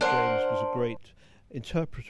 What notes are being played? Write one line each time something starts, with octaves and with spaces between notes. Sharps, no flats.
D4 A#4 C5 F#5